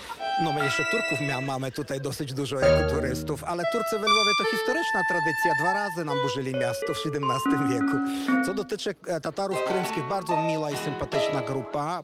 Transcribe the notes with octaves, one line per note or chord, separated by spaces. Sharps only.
E5 G5
E4 E5 F6 B6 E7
D#2 D#3 C#5 F6
E5
D6
A4
A5
B4
C#5
A4
C6
C#4
C#4
C4
G4 C5 D#5
C#4 G4 A4 F#5
A3 F#4
D#5 A5
E3 G#3 F#4
D4 E4 G#4 D#5 E5